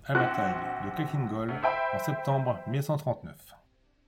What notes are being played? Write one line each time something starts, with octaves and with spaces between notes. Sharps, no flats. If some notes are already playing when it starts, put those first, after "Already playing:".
A#1 C4 F#4 F#6
D2
C5 E5 G5 B5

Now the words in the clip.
à la bataille de Kekingol en septembre 1939.